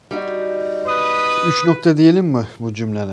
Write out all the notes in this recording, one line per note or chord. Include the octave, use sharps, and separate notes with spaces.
G3 D#4 F#4
B4 D#6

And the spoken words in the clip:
Üç nokta diyelim mi bu cümlene?